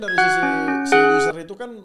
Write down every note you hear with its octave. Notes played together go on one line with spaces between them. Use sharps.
G#6
F#4 F#5 F#6
C#4
C#4
G#4 F#5 F#6